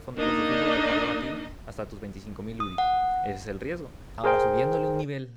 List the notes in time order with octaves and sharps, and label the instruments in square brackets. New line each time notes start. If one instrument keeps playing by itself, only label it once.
[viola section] A#3 D4 D#4 D#5
[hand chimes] D#6
F#5
[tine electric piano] G#4 A#4 C5 G5